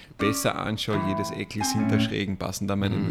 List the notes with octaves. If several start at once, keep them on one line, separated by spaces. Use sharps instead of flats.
C#4 D5
A2 E3
C4 G#5
A2 C#4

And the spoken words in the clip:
besser anschaue. Jedes Eckel sind da Schrägen, passen da meine mhm.